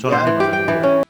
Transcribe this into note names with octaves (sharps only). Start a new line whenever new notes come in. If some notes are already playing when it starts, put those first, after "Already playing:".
C5
E3
G4
G5
E3
C#4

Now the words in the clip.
son las mismas del Mundial.